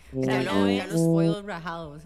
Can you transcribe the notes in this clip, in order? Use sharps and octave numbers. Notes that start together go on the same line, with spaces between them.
C3
G2
E3